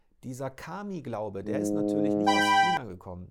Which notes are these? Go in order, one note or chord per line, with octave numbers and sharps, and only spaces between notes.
G#2
G5 B5